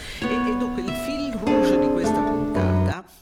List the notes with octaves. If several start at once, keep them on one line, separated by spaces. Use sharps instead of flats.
B3 C#5
E5
C4 D4 G#4 A4
A3 D4 A4
F#2 F#3 B4